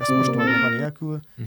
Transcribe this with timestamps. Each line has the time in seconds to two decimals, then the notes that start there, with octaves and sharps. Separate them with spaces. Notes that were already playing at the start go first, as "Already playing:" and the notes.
Already playing: D5
0.08 C3 C4
0.22 C4
0.28 A#3
0.39 A4
0.43 C4
0.48 A#3 A#4